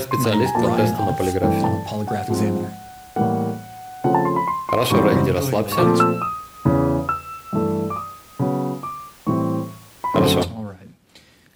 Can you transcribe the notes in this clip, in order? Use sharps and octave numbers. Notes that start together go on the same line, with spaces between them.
C6
A#5
G#5
A#2 F3 A#3 A5
G#5
G5
G5
G2 E3 A3 C4 G5
A5
G#5
F#5
G#2 F3 G#3 C4
A2 E3 G3 A#3 F#5
C#3 F3 A3 C4 F#5
A5
C6
B5
C6
C6
G#2 E3 G3 C4 C#6
C#6
A#2 F3 A3 C4 D6
E6
D#6
E2 C#3 E3
E6
G2 E3 A3
D6
D#6
C#3 F#3 B3
D6
A2 E3 G3 C4 C#6
B5
F#2 D3 F#3 A3 C4 C6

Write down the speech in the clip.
специалист по тесту на полиграфе. Хорошо, Рэнди, расслабься. Хорошо.